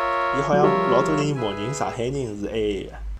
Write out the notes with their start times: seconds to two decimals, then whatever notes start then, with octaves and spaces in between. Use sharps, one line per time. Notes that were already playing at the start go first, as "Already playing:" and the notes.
Already playing: F4 A#4 C#5 E5
0.53 F#3
0.62 F3 G3 F4 A#4 C#5 E5
1.35 G#4 B4 E5 G#5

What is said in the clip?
伊好像老多人默认上海人是 A A 个。